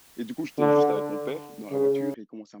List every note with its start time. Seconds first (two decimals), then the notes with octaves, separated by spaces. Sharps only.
0.58 D3
1.71 C#3